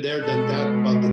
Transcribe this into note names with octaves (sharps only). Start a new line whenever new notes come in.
B2 G#3 A4